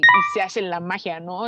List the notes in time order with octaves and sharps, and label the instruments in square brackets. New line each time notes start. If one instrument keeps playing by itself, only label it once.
[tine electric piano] A#6
B5
D6